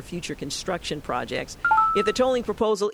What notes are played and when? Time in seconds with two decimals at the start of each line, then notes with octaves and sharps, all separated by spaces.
1.65 F6
1.71 A5
1.77 E6